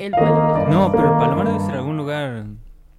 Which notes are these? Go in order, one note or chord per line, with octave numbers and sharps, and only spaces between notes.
F5
D#3 A#3 D#5
G2 D5
D#3 A#3
G2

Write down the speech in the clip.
El palomar. No, pero el Palomar debe ser algún lugar...